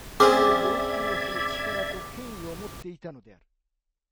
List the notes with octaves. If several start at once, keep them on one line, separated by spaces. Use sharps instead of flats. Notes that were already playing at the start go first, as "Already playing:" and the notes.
C4 C#4 G#4 D5 E5 D6 G#6